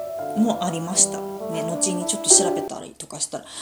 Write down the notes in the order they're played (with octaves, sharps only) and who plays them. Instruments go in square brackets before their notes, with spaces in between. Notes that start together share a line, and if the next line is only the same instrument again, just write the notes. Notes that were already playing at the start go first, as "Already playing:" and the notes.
Already playing: [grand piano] D5 E5
[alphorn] D3 [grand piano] F5
[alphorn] E3 [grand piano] F5
[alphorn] G3
A3
D4
E4
[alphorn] D4 [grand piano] G4